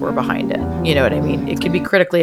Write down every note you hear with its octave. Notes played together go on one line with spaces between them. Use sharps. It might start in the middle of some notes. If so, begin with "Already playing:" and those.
Already playing: C#3
A#3
C#3
G3
E2
F3
E2
D3
C#3
A#3
D4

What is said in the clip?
were behind it. You know what I mean? It could be critically